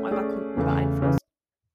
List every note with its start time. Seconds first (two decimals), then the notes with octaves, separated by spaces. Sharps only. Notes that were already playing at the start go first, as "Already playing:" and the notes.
Already playing: A3 C#4
0.11 A3 C#4 G#4 D5
0.57 E2 C#3 E3 A3
1.02 C#3 E3